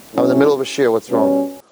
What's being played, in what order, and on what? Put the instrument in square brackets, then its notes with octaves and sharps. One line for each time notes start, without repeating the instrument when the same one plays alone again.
[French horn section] A2 F#3 C#4
B2 G3 C#4